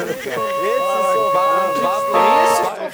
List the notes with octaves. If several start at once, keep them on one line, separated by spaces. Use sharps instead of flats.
C#5
A#3 A4 C#5 D#5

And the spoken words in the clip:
Esse sofá. Pablo, Pablo, tem esse sofá,